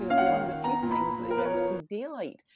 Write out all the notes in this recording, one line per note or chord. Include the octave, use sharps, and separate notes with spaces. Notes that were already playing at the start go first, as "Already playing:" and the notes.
Already playing: A#2
C#4 F5
F#5
D#3 F5
D#3
B3 A#5
A#2
B5
A#2
F3
A#4
B3 B4
C#5
F3